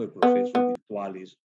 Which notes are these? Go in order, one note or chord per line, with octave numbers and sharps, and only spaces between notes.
B3
B3